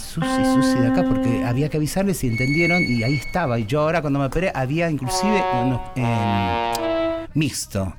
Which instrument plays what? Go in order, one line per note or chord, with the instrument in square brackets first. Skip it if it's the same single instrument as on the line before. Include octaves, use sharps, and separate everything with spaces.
[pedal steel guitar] C4
[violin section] C#7
[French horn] F#3
A#2
E4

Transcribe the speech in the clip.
Susi, Susi de acá, porque había que avisarles y entendieron, y ahí estaba. Y yo ahora cuando me operé había inclusive, bueno, em, mixto,